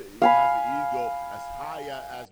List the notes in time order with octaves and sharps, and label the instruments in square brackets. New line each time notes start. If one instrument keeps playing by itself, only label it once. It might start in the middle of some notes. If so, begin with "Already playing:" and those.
[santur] F5 G#5 B5